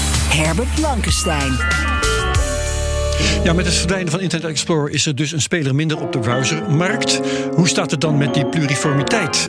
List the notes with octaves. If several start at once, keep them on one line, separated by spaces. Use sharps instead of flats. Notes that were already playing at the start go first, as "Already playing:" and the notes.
D#6 F7
D#6 F#6 G6 D#7
F6 A6 B6
D6 D#7 F#7
B6 G7
C#6
D#3 G#3
F3 E4
A2 G#3 E6 A6 F#7
C#3 C4 G#4
B1 F#2 A#2 C#3
F2 B2 C#4 F4 G7
G4 D5 B6
F#2 C3 F#4 B4 C#5 D5
F3 A#3
G#4 G5 G#5 C6 F6
E2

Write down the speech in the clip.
Herbert Blankenstein. Ja, met het verdwijnen van Internet Explorer is er dus een speler minder op de browsermarkt. Hoe staat het dan met die pluriformiteit?